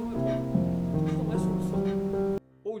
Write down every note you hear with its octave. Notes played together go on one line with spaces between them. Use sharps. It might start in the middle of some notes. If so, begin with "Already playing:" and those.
Already playing: A#3
C3 E4
F2
D#3
F#3
G3
G3